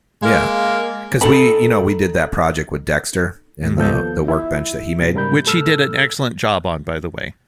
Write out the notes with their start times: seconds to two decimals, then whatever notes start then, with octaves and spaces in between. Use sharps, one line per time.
0.23 G#3 A#3 A#4 F5
1.21 D#4 A4 B5
3.77 D#2 F3 B3 A4 G6
4.28 E4 E5
5.02 B2
5.14 G#2 C#3 G3 A#4 B5 G6
5.46 A2 A4 E6 F6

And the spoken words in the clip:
Yeah, because we, you know, we did that project with Dexter and Mm-hmm. the the workbench that he made. Which he did an excellent job on, by the way.